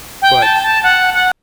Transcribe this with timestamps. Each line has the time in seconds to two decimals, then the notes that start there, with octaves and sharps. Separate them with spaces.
0.22 G5
0.42 A5
0.63 A5
0.83 F#5
1.14 F#5